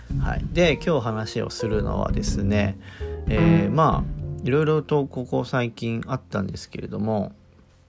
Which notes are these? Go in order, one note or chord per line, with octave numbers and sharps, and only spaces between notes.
C#3
D3
D3
D3
E2
F#2
G#2
G#2
F#2
D3
E3
D3